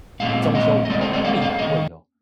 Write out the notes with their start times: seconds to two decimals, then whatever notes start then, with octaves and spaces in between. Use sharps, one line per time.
0.20 A#2 G#3 C4 F5
0.55 D#5
0.85 D#5
0.90 D3 G#3 C4 D5
1.01 C5
1.13 D5
1.25 F5
1.42 F5
1.59 A#3 D#5
1.62 D#3